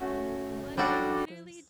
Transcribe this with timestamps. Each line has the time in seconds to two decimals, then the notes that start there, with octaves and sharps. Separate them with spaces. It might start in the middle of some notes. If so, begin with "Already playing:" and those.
Already playing: A3 C#4 F#4
0.77 G3 D4 F#4 A4 D5